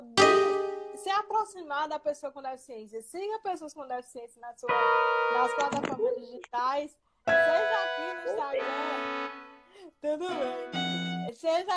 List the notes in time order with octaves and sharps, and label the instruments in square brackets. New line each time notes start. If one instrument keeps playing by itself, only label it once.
[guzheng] G4 G#4 D#5
[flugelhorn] A#4 [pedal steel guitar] B4 C#5 D#5
[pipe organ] B4 F#5 [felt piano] E5 G#6
[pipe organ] B3 C#4 A4
[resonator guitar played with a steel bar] B3 E4 F#4
[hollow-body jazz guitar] F2 [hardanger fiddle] F#5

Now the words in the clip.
de se aproximar da pessoa com deficiência. Siga pessoas com deficiência na sua, nas plataformas digitais, seja aqui no Instagram. Tudo bem. Seja